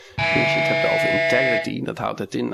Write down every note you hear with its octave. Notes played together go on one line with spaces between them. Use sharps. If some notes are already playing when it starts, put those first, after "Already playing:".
E5 G#5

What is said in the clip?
En als je het hebt over integrity, dat houdt het in.